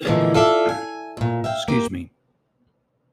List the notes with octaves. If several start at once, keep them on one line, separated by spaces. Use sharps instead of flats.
A#2 D3 E3 F3 G#3 A3
F4 A4 D5 E5
G#5
E2 A#2
E5 F5 G5
A#3 G4